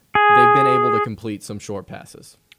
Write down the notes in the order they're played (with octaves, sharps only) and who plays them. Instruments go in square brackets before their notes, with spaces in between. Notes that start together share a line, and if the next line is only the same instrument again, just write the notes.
[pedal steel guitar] G#4